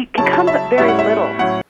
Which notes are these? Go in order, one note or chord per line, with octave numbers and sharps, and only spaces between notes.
C#3 F#3 C#4 E4 A5
B5
A5
E5
A2 G3 C#4 E4 E5
F#5
E5
A2 F#3 C#4 E4 F#5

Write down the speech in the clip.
he, he comes up very little